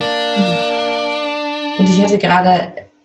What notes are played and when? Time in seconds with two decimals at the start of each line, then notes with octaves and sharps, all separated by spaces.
0.01 A#3 D4